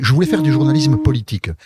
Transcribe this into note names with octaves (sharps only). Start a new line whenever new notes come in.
D#4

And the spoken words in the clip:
Je voulais faire du journalisme politique.